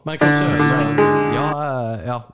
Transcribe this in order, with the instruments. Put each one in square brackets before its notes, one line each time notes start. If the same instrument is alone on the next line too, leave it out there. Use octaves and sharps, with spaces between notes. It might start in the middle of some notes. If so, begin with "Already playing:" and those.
[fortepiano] D3 D5
D3
G#3